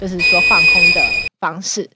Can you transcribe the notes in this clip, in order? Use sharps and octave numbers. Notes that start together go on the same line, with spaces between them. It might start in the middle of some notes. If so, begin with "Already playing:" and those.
D#7